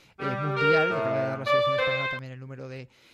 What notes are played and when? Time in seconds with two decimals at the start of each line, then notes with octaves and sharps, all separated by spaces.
0.19 G3
0.57 A#4
0.89 A2
1.46 D5
1.78 C5